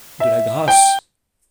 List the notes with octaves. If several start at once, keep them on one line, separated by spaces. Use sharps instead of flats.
E5
G5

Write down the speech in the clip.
de la grâce